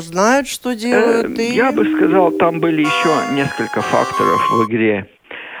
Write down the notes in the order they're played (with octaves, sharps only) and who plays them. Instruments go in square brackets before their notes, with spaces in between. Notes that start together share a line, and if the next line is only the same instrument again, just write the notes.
[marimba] D#4
G4
[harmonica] B3 F5 C#6
G#5
C4 F#4 G4
C6 C#6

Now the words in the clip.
знают, что делают. Э, и... Я бы сказал, там были еще несколько факторов в игре.